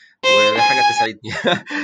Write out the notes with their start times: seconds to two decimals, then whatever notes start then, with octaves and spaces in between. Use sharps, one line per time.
0.24 C5
0.58 G#5